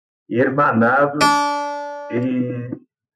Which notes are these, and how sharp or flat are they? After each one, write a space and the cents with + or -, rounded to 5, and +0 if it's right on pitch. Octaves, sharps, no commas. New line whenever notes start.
D4 -25